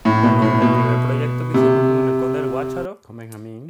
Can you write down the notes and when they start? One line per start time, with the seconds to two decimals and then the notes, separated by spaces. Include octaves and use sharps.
0.05 A2
0.23 B2
0.42 A2
0.62 B2
1.54 C3